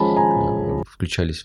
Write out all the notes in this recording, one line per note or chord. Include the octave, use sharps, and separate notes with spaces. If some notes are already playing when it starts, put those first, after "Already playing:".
Already playing: F3 G#3 C#4 A5 B5
G#5 A#5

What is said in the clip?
э, включались